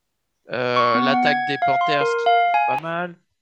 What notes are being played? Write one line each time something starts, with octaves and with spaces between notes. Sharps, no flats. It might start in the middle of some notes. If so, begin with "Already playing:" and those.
C#6
B3
F#5
G#6
F5
C6
A#4
F5
G#5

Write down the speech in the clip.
l'attaque des Panthers qui tourne pas mal.